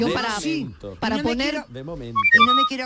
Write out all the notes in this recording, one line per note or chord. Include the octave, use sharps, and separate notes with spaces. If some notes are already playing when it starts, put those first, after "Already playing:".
C#6
D7
A#6
D6
D#6